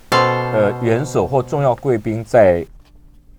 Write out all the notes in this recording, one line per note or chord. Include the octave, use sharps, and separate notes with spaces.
B2 C#4 A4 C5 F5 C6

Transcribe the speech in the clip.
呃，元首或重要贵宾在